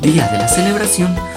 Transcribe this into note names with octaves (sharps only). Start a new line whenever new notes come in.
F5